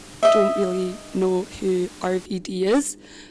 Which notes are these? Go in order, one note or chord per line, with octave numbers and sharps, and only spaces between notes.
D#5 E5